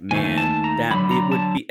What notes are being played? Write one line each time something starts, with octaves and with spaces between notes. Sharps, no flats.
D#2 D#3 A3 G#5
A5
A#5
F#2 D3 F#3 B5
A#5
A5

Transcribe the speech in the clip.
man, that it would be.